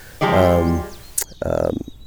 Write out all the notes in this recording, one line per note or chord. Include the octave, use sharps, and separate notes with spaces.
F3 G3 G#3 D5